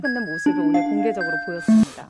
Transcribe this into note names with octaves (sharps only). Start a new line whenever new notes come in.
G#6
D4
F5
G6
A3